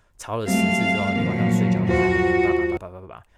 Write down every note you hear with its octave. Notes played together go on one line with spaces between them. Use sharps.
F#3 G3 A3 C4 F5
A#2 D#3 F3 F#3 A#3
D#2 F4 F#4 C5